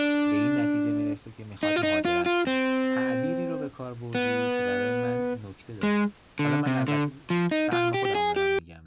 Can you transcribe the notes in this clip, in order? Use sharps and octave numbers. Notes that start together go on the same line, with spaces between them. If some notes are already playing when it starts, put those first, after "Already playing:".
Already playing: D4
D#4
F4
D#4
F4
F4
C4
B3
G#3
D3
C3
D3
F3
D#4
F4
G4
G4
G#4
G4